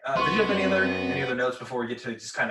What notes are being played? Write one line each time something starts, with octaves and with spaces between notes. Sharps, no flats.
C2 B3 C6 C#6
F#2 C4